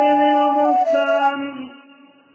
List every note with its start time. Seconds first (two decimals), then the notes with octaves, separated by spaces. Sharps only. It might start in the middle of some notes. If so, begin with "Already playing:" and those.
Already playing: G#5
0.65 F#5
0.85 E5
1.07 E5
1.21 G#5